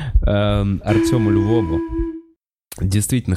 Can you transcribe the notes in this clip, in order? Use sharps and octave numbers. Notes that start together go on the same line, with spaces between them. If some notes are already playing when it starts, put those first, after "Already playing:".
E4